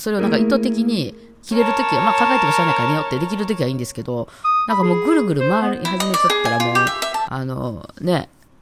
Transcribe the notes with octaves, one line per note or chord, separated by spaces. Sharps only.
A3 A#3 E4 G#4 A#4
A#4 C#5 A5
D#6
B5
G#4
C5
B3
E4
D#5
D5
G#4
G#5
F4
G4
E5
E5
A5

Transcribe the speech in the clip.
それをなんか意図的に切れるときは、まあ、考えてもしゃあないから寝よってできるときはいいんですけどなんかもうぐるぐる回り始めちゃったらもうあのね